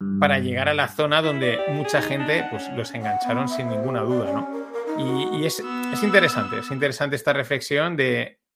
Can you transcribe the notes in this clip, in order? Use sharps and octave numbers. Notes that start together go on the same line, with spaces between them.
G2
E4
D5
G4
G#4
D#4
D4
F#5
C#4
F#5
B3
E5
C5
G4
D5
C#4
A#4
A#4
D#4
F#4
B3 E6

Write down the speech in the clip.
para llegar a la zona donde mucha gente pues los engancharon sin ninguna duda, ¿no? Y, es, es, interesante, es interesante esta reflexión de